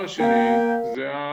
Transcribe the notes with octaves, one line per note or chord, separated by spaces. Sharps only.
A#3 A#4 F5 G5